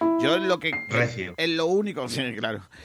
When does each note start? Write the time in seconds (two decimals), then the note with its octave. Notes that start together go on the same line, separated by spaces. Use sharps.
0.01 E4
0.73 C7